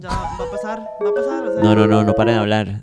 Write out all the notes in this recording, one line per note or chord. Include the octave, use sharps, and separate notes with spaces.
B5
G#5
B4
D#5
A5
E5
G#4
C#5
E4
C5
E4
A4
F5
C#5
F4